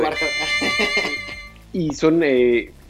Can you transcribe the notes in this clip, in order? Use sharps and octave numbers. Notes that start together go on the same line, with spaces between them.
D5 C7